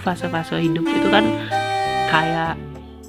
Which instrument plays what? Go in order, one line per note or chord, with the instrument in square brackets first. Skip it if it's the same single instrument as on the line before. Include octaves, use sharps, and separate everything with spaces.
[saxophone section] C4
[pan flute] E4
[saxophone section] D4
[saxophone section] G4 D#5 [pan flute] G5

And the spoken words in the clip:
fase-fase hidup itu kan kayak